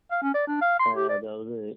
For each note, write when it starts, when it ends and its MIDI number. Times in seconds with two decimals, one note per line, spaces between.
0.11 0.19 77
0.23 0.32 61
0.34 0.45 74
0.47 0.57 62
0.61 0.77 77
0.79 0.91 84
0.96 1.08 67
1.09 1.17 74